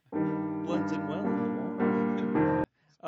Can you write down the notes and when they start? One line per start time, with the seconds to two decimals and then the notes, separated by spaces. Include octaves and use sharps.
0.12 G2 D#3 G3
0.69 G2 D#3 G3
1.24 A#2 G3 A#3 D4
1.78 A#2 G3 A#3 D4
2.34 F2 C3 D#3